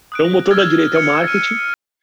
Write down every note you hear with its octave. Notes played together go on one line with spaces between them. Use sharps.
D#6 F#6 D7
A#6
E6 F6 G#6 A6 D7
A6 C#7
F6 D#7